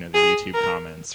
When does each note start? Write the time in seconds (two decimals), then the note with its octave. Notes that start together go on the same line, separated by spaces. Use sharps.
0.14 G#4
0.54 A#4